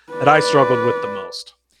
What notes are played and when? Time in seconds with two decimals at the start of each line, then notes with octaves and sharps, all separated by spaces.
0.13 B4 D5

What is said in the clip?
that I struggled with the most.